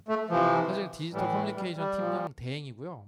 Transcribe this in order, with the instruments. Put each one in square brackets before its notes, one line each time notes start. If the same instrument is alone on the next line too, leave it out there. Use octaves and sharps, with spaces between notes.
[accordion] A3
C3 E3 F3
A2 E3 G3
A3
G3
G3
A#2 F3